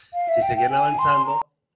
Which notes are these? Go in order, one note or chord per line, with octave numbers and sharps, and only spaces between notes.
F5
E5
G5
G5
G#5
C6
A#5